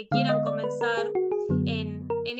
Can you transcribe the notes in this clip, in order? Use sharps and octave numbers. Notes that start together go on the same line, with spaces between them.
D3 G#3 B3 F5
D#5
D5
B4
A#4
G#4
F#4
G#4
F#2 D3 F#3 B3
A#4